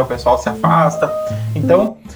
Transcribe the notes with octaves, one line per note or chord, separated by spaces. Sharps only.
C#2
A3
E3
D#5
D#5
A2
C4